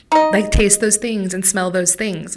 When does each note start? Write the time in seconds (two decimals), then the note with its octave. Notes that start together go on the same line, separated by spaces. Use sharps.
0.12 D#4 D#5